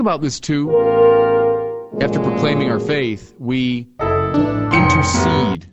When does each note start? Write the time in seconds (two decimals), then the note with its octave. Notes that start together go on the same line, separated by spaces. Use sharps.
0.66 A1 E2 F4 G4 A#4
1.92 A1 A#2 D3 F3 F#3 G#3
3.99 F#1 E4 A4 D#5
4.34 A1 E3 D4
4.71 F1 C#2 C3 D#3 G5 C6 C#7
5.14 A1 F#2 G3 B3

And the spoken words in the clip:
about this too. After proclaiming our faith, we intercede